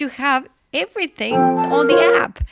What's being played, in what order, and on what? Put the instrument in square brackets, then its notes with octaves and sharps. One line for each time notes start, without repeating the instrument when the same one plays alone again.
[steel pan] F3 C4 A4 [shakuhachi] G5
[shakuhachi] A5
A#4
[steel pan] F4 C5 C#5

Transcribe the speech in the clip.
You have everything on the app.